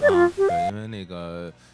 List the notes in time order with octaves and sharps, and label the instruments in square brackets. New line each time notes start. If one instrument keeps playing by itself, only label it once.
[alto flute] D5
G4
F4
G4
F5